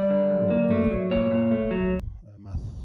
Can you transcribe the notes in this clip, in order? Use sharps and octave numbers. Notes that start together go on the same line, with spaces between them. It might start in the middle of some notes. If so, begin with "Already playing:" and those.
Already playing: G3 D5
D3
F#2
A#3
A3
F#3
A#2 C#5
A#2
A3
F#3